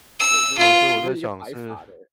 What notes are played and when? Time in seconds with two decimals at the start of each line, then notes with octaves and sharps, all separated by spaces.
0.20 E6
0.58 F4